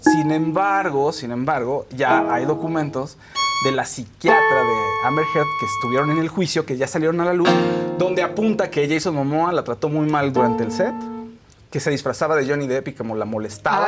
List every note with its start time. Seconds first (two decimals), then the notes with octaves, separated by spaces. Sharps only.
0.06 D#4
2.07 E3 G#3 A#3
3.35 C#6
4.28 A4 C#6
7.45 D#3 F3 A#3 C4 F4
10.35 A#3 A4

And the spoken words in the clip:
Sin embargo, sin embargo, ya hay documentos de la psiquiatra de Amber Heard que estuvieron en el juicio, que ya salieron a la luz, donde apunta que Jason Momoa la trató muy mal durante el set, que se disfrazaba de Johnny Depp y como la molestaba.